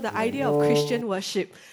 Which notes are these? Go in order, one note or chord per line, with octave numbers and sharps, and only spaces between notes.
G#2
G3
G#2
D3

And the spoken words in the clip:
the idea of Christian worship